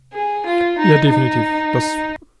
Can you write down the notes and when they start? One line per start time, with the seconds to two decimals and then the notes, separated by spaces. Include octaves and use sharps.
0.13 G#4
0.46 F4
0.78 D#4
1.09 D#4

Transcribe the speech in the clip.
Ja, definitiv. Das